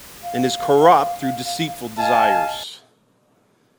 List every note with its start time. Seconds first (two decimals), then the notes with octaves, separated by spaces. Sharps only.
0.23 F5
1.98 D#5 F5 G#5 A5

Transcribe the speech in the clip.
and is corrupt through deceitful desires.